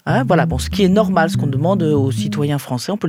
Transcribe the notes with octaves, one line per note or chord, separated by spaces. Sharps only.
C3
E3
D#2
F#3
F#3
G3
B2
B2
G#3
A2
G#3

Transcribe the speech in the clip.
Hein, voilà, bon, ce qui est normal, ce qu'on demande aux citoyens français, on peut